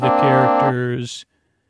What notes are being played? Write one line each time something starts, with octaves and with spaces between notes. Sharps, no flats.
A#3 C4 D4